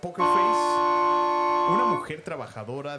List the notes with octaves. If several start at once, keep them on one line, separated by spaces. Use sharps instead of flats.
D4 F4 C#6